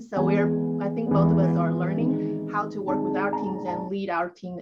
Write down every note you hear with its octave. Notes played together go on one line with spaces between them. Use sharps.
E3 G#3 B3 G#5
E3 G#3 B3
D#3 G#3 C4 D#4
D#3 G#3 C4 D#4 A5
A#5
A5